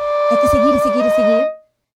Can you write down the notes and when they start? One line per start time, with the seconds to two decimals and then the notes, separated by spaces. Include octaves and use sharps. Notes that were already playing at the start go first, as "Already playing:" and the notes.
Already playing: D5
0.99 D#5